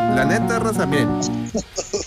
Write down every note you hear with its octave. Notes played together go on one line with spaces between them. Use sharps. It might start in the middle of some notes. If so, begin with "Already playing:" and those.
Already playing: F4
G#3
A#2
F#3
A#2
F#3
A#2 D4
F#3
A#2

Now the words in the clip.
La neta, raza, miren.